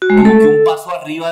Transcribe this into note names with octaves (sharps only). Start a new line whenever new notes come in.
F#4
G#3
A3
A4